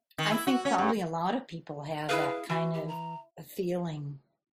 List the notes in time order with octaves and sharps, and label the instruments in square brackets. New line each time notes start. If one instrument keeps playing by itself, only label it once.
[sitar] D#3
E4
F#4
C#4
G2
[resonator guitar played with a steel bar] E4 G#4 F5 [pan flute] B4
[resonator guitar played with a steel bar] E3 [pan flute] F#4
[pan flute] G4
A#5